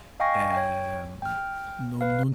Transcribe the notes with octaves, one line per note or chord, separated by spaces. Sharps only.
D#5 F5 G5 G#5 C#6 A#6
C#5 G5
G5 F6
B4 F5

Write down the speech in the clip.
Eh, non, non,